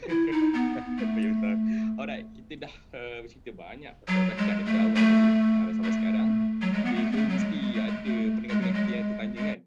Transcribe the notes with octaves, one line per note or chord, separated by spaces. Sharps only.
E4
D#4
B3
A3
F#3
G#3
A3
A3
A3
F#3
G#3
B3
A3
B3
A3
F#3
G#3
G#3
A3
G#3
A3
G#3
F#3
G#3
G#3